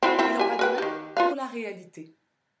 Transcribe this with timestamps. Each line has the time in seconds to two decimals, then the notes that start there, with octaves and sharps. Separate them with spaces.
0.03 C4 E4 F#4
0.19 C4 E4 A#4
0.39 G4 G#5
0.59 A#4 B4 G5
0.78 D#3 G4
1.17 F4 B4 F5